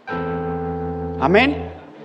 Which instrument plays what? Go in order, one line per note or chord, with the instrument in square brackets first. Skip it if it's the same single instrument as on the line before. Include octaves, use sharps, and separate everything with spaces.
[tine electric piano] E2 C4 A4 B4 G5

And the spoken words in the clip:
Amén.